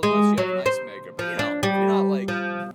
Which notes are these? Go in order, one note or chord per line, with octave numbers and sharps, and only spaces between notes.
G#3
F#3
C5
F3
D4
G3
F3